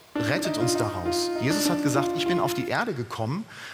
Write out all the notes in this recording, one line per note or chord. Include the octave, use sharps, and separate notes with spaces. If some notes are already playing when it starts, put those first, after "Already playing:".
D4
D4
D#4
F4
D#4
F4
D#4
D4
D4
F4
F4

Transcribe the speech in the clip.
rettet uns daraus. Jesus hat gesagt, ich bin auf die Erde gekommen,